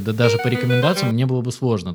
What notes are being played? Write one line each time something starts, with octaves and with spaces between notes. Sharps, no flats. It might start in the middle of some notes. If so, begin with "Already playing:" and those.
A#4
F#5
B3
B4
C5
G3